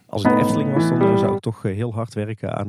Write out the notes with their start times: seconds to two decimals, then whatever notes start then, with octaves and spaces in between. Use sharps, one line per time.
0.25 A2 B3 D#4
0.50 A2
0.76 E3
1.01 G3